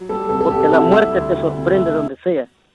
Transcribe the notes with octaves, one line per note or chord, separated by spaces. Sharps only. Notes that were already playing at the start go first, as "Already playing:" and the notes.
Already playing: F#3
G3 A4
C2 A4
A4
C2 G4
A4
C3 E4
F#4
G3 E4
D2
D2
C3
A3 E4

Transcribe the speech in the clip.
porque la muerte te sorprende donde sea.